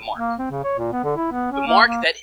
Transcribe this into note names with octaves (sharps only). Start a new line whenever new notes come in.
A#3
C4
C#3
C#5
A#2
B3
D3
E4
B3
C#4
A#3
A#3